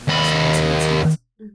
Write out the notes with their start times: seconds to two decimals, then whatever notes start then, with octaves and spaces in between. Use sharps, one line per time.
0.08 D#2 B5